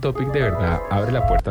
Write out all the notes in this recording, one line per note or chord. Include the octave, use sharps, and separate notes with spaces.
G#4
D5
E5
B4
C5
C#5
F5
E5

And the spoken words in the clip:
topic de verdad abre la puerta